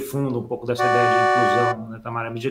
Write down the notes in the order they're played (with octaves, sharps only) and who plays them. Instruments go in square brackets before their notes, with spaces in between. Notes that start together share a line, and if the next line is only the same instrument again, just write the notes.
[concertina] F#4 D5